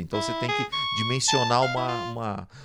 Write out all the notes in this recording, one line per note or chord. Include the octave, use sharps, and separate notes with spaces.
E4
G#4
C#6
A5
F5
E4
F4